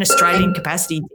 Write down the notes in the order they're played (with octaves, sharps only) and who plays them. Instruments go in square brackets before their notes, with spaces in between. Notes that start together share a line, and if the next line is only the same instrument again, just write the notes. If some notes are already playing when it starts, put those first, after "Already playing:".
[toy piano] B4 C5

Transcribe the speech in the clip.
australian and, capacity to